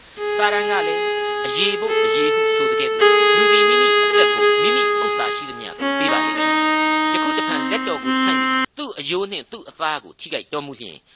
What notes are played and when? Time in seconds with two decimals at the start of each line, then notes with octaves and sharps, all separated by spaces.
0.19 G#4
1.88 A4
3.00 G#4
4.12 G#4
4.40 G#4
5.80 C#4
6.08 D#4
6.36 D#4
7.49 C4
8.05 C4